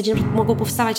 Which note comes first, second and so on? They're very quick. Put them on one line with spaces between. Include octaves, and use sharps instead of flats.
C#3 A#2 F#2